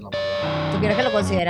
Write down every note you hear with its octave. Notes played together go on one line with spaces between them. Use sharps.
F#2 D5
D#3
F#2
D5
F#2 C#5